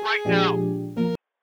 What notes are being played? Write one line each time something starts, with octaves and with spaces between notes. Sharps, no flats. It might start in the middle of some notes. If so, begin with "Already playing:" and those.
Already playing: G#4
A#2 F3 G#3 D4 G4
F3 A#3 A#4